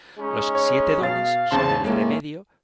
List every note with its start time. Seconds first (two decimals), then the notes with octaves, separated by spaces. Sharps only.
0.19 G#3 C#4 D#4
0.55 C#5
1.01 B2 F5 A6
1.51 E2 G#2 C#3 A5 C6
1.84 A2 G#3 A#3 C#4